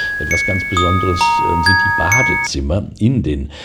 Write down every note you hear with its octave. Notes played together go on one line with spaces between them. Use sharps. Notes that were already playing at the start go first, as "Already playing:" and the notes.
Already playing: G#6
C#7
D#6
A#5
G#6
C#7